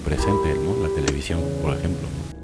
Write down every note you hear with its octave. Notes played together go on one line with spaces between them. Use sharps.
E4 G4 A#4 A#5 B5
E2 C#3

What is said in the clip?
presente, ¿no? La televisión, por ejemplo, ¿no?